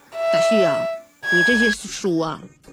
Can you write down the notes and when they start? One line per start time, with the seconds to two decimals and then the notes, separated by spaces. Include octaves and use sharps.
0.17 E5
1.25 G#6